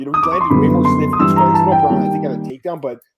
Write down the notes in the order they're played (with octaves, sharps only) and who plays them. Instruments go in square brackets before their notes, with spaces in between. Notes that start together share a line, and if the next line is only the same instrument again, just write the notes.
[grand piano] D#6
D6
C#6
C6
F#2 D3 G3 B3 B5
C6
D#6
G2 E3 G3 E6
A#5
A5
G5
D#3 G3 A#3